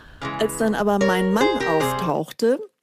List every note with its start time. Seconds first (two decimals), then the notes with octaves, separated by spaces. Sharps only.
0.21 C#3 E3 G#3
1.01 A#4 C#5
1.41 G#4 C5
1.60 G4 A#4
1.80 C3 G3 G#4 C5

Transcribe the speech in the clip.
Als dann aber mein Mann auftauchte,